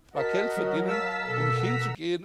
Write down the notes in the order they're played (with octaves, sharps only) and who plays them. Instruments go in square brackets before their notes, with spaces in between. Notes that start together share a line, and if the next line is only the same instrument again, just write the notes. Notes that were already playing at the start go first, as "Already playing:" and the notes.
[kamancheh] F#4 D#5 [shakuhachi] A#4 [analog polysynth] A5 B6
[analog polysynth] F#3
[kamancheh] F5 A5 [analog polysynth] E6 B6
[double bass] B2 [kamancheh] A4
[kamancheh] F#5 A#5